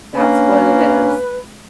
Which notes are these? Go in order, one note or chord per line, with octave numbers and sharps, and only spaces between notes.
A#3 C#4 D4 B4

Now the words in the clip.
That's what it is.